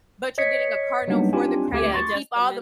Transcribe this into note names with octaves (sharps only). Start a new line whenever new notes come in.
C#5 D#5 G#6 B6 C#7
F#3 G3 A#3 B3 D4 D#4
C4 D4 F4 G4 G#5
D2 A3 G4 D6 G#6
C6 C#6 A6